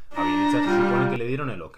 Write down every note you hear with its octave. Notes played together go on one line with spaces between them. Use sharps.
D4 A#5
G3 F4